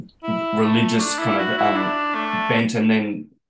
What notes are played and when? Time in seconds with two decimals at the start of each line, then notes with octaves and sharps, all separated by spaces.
0.23 E4
0.62 A3
1.00 D4
1.19 E4
1.39 F#4
1.58 E4
1.77 D4
2.15 A3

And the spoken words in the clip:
religious kind of um, bent, and then